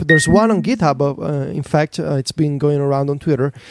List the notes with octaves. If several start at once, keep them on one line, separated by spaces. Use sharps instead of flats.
A#6
A3 A#3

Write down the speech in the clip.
There's one on GitHub, uh, in fact, uh, it's been going around on Twitter.